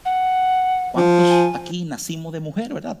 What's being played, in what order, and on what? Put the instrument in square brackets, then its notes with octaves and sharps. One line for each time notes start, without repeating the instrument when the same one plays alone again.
[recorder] F#5
[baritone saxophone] F3
[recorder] G#5